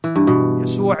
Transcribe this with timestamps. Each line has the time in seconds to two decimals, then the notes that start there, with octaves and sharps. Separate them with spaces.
0.04 E3
0.16 G2
0.27 B2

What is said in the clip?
يسوع